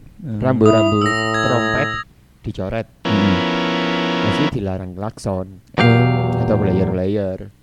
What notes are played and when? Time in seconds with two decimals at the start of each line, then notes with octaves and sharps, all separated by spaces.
0.66 E4 D#6
1.02 A2 E6 A#6
1.34 G#6
3.05 F3 B3 C#4 E4 A#4
5.78 E2 F#3 G4 F5